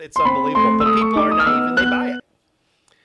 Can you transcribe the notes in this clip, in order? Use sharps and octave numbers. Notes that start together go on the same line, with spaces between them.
C6
C4 B5
A3 C6
E6
A3 D#6
C#6
D#4 D6
D#6
F6
B3 E6
B3 F#6